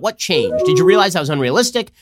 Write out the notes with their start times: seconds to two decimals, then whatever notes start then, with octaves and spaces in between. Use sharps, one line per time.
0.33 A#4
0.42 B4
0.51 D#5
0.60 F#4